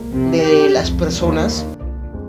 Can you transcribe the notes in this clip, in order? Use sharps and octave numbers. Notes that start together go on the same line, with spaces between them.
C3
G4
F2
D#2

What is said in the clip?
de las personas